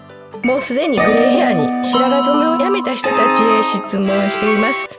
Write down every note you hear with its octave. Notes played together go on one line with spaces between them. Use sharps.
C#7
B3 D5 D#5 A#6
B5 C6 E6
C4 D#4 G#4 A5 D#6
E4 F4 G4
C#6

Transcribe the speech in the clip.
もうすでにグレーヘアに白髪染めをやめた人たちへ質問しています。